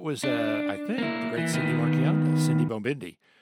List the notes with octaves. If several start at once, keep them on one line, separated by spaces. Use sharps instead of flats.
D4
A#3 E4
E3
D#3 B3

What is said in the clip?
was, uh, I think, the great Cindy Marchionda, Cindy Bombindi,